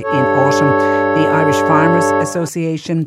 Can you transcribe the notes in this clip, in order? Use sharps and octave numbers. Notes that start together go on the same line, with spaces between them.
G2 A4 C#5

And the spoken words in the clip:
in autumn. The Irish Farmers Association